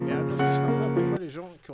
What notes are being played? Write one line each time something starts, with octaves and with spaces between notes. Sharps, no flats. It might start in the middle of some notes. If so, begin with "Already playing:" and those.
Already playing: C#3 F3 A#3
C#3
C#3 F#5
A#3
F3